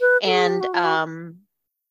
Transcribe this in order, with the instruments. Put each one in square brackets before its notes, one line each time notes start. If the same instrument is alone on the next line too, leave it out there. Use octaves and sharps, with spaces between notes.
[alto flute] B4
A4
G#4
G4
F#4
F4
F#4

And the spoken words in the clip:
And um,